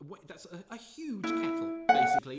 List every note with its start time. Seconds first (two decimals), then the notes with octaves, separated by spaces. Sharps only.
1.24 E4
1.89 F#5